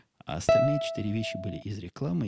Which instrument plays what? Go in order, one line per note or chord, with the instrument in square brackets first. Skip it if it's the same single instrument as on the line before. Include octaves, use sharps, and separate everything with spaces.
[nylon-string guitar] E5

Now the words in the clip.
А остальные четыре вещи были из рекламы.